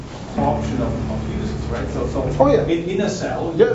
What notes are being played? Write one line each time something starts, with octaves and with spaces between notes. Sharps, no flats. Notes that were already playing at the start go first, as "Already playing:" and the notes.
C#2 A2 D3 A3
D#1 G#1 D3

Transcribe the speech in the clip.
option of, of uses, right? So, so Oh, yeah. in, in a cell, you Yeah.